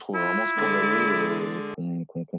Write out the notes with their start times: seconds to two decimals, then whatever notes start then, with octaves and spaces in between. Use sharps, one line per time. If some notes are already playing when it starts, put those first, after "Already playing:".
0.14 E4 F4
0.56 D3 G#3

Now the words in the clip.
trouve vraiment scandaleux euh, qu'on